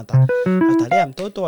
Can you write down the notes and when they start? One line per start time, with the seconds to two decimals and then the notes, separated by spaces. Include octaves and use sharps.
0.13 C3
0.29 B4
0.46 F#3
0.61 E4
0.91 F5